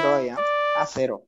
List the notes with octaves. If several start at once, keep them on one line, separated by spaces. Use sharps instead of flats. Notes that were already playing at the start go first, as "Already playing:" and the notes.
Already playing: E4
D5